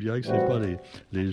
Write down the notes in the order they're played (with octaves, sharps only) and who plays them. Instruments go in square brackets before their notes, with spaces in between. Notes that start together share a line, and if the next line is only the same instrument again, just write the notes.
[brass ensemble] A2 E3 G3 C4 F#4